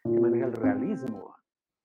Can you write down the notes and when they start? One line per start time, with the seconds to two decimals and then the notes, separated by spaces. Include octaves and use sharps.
0.05 A#2
0.63 C4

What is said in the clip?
que maneja el realismo.